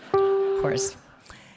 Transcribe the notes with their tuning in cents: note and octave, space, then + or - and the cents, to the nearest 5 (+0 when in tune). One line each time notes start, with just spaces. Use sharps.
G4 -5